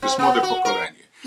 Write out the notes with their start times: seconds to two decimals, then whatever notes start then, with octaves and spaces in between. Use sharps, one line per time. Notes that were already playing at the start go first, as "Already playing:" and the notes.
0.02 C4
0.19 B3
0.43 F#4
0.65 A#4